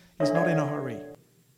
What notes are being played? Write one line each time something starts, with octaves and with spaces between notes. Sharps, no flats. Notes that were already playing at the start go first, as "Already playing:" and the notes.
D4 A4 C#5 E5
D5 F#5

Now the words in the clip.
He's not in a hurry.